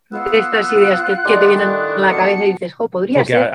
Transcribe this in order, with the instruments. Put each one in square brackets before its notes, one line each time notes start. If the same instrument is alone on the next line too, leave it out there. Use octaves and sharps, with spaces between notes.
[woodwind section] B3 E6 [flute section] F4 F#5 [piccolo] F#6
[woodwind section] A2 D#3 D4 [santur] G3 G#3 G4
[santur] B3 F#4 A5 [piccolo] C#7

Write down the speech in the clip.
De estas ideas que, te vienen a la cabeza y dices, jo, podría Porque ser.